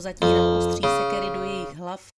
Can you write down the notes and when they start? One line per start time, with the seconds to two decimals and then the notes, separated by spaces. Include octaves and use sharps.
0.22 F2
0.83 C#3